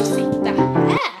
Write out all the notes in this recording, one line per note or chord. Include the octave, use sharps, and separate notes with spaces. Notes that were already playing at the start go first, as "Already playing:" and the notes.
Already playing: D3
G3 C4
D3
G3 C4
C3
E3 A3 D4 F#4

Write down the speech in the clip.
att Så. sitta här.